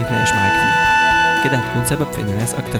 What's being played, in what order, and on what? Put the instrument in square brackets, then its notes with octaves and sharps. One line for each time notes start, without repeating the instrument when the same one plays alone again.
[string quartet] A5 F#6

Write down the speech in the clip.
يتناقش معاك فيها. كده هتكون سبب في إن ناس أكتر